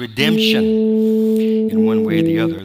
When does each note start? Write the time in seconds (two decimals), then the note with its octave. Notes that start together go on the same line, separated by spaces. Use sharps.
0.20 A3
1.72 A3
2.09 E3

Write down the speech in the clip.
redemption in one way or the other.